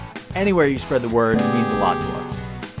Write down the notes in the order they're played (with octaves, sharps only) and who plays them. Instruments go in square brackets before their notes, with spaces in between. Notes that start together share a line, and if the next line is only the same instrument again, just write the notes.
[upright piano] C#3 B3 D5 [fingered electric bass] A3 [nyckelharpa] G4 G#4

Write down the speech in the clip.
Anywhere you spread the word means a lot to us.